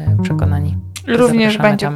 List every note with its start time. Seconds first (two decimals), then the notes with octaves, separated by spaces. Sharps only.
0.07 G#2
0.19 F#3
0.31 D#3
0.42 F#2